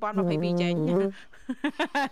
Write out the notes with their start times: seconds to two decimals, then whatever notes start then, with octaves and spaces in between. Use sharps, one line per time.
0.14 G3
0.23 F3
0.31 D#3
0.40 F3
0.77 D#3
0.87 F3
0.96 G3